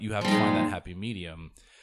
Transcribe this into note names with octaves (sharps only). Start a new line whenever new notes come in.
A#2 F3 G3 G#3 D#4